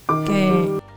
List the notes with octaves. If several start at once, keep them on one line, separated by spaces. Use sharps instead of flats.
D#3 D6
D#3
G3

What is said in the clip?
Que